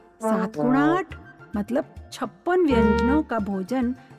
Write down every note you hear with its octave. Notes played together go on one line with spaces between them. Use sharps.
A3
D3
D2 G3 A#3 A#4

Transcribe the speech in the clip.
सात गुणा आठ मतलब छप्पन व्यंजनों का भोजन